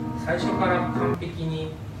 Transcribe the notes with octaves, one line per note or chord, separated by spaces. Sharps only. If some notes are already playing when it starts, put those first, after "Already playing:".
Already playing: B2 A#3 D#4
B2 A#3 D#4
B2 G#3